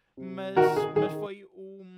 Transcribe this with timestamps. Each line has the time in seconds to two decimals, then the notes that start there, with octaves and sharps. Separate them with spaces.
0.17 C3
0.56 D#3 F#4 A#4
0.76 G#4
0.96 D#3 G#4